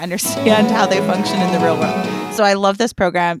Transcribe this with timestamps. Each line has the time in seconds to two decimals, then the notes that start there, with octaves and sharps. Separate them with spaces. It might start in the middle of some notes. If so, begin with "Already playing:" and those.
0.25 A2 E4
0.37 C#4
0.48 E3 G#3 B3
0.59 B3
0.69 A2 C#4
0.92 E3 G#3
1.14 B2 D#4
1.26 E4
1.36 F#3 A3 F#4
1.48 A4
1.59 B2 G#4
1.82 F#3 A3
2.04 D#3 G#4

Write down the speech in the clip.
understand how they function in the real world. So I love this program.